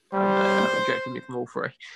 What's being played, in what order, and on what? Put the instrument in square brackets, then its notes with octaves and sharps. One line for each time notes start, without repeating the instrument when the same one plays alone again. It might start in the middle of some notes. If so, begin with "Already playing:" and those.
[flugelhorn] G3 [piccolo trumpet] C5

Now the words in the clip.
and they uh, Okay. rejected me from all three.